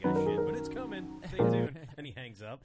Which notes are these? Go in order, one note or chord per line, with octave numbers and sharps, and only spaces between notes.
F#2 D#3 F#3 B4
A#4
G#4
A#4
A#2 F3 G#3 A#4